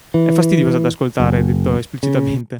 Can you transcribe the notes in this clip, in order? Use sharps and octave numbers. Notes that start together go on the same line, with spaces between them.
E3
F#1
C#3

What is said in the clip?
è fastidiosa da ascoltare, detto esplicitamente.